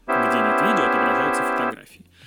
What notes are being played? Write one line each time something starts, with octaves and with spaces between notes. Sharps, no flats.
B3 C#4 E4 G4 C5 E5